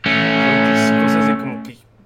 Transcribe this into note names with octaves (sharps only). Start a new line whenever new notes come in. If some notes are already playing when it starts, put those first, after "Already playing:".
A3 C#4